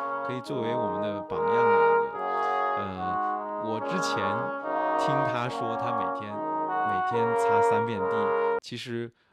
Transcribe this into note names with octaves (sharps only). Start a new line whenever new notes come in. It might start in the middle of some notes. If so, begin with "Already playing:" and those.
Already playing: C#3 A#3 C#4
G#2 D#3 G#3 D#4
A#2 G#3 A#4
F#2 F#3 A#3 G#4
G#2 G#3 F#4
D#4
A#2 G#3 C#4
C#4
F#2 C#3 A#3 D#4
A#2 F#3 A#3 C#4
F#2 D#3 G#3 D#4
F#4
C#3 A#3 A#4
C#3 G#3 A#4